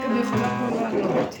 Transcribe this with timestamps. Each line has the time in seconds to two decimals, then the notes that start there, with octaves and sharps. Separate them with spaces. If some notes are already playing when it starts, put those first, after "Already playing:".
Already playing: C4
0.10 G#3
0.33 B2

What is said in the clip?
גם יכולה לא לענות,